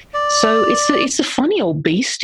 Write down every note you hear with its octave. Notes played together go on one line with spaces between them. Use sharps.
D5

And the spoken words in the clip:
So it's a, it's a funny old beast.